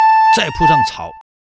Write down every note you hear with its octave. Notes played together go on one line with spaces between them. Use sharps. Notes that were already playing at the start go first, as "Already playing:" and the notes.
Already playing: A5
A#5
A5